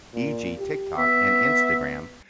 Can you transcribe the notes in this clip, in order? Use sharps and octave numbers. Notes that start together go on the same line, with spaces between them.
A#2
G4
B3 E5